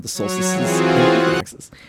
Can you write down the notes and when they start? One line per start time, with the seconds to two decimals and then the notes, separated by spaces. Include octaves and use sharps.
0.14 F#3 C#5
0.50 E3 C4 F4 F#4 G#4
1.08 F#5 F#6